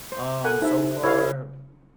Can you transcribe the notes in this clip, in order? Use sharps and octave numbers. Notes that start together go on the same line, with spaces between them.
C5
A4 A#4 F#5 G#5 F#6
C3 D#4 E4 E5
C2 E4 C#5 F5 B5 E6 G#6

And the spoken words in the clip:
Um, so far,